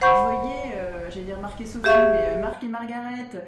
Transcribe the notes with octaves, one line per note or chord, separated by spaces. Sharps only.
C5 F#5 B5 C#6 G6
G4 G#4 E5 F5 C#6